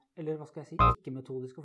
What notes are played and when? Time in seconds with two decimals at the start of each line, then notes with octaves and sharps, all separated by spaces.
0.79 A#1 C6 D#6 E6